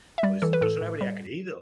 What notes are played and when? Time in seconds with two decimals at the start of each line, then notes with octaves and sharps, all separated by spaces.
0.18 E5
0.23 G3 D5
0.42 E3 A4
0.53 B4
0.61 A2 A4
0.81 A2
1.01 G3